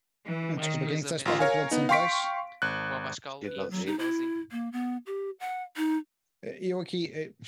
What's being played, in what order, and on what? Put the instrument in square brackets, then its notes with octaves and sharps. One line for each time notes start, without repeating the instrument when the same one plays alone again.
[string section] E3
D#3
[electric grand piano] A1 F4
A#4 C#5 F5 G#5
B3 D#4
F5 G5 C6 C#6 B6 D7
G#1 F#6
[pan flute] B4
F#3
D#4
E4
A#3
B3
G4
F#5
D#4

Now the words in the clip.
Ah, desculpa, quem é que estás para a dupla de centrais? O Abascal e o Shidozi. Eh, eu aqui,